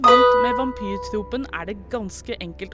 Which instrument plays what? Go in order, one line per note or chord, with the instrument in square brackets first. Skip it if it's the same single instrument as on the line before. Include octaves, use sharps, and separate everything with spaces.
[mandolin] B4 D#6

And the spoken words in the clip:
vant med vampyrtropen er det ganske enkelt